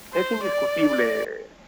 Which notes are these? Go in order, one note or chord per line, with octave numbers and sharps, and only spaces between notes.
C5
D5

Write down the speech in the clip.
Es indiscutible,